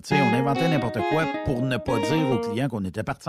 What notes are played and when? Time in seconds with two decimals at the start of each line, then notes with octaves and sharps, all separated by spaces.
0.11 F#3 G#4
0.33 A#3
0.55 C4 F#4
0.78 D#4
0.99 F4 G#4
1.11 D#4
1.22 C#4
1.34 D#4
1.88 C#4 A#4
2.03 D#4
2.10 A#3
2.17 C4
2.32 A#3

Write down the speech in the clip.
Tu sais, on inventait n'importe quoi pour ne pas dire au client qu'on était parti